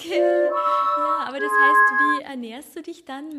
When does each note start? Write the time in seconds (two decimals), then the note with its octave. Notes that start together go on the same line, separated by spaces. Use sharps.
0.11 F4 C5 D5
0.51 D5 B5 C#6 E6
1.38 G#4 C6 G#6